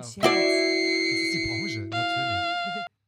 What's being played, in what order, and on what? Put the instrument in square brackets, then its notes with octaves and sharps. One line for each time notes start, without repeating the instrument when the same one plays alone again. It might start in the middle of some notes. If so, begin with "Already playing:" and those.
[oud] E4 F#4 D5 [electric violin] C7 C#7
[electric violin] F5